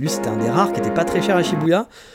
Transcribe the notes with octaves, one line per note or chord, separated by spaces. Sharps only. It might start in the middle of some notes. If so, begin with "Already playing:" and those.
G#3 C#4 F4 A#4
G#3 C#4 F4 A#4
G#3 C#4 F4 A#4
G#3 C#4 F4 A#4
A#2 F#3 A3